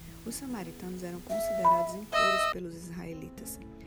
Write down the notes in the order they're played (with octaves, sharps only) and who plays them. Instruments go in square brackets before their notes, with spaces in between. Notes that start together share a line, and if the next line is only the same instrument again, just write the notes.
[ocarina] E5
[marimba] B5
[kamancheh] D#5 E6 [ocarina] E5